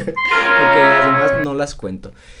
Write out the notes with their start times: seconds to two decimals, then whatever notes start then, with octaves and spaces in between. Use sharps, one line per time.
0.17 C6
0.32 C#4 F4 A#4
0.54 A#5
0.83 E5
1.13 C#5